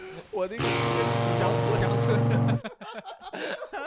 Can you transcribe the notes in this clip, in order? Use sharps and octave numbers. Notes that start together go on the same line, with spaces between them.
C#2 A#2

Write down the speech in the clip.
我那个西哥一起祥床子乡村，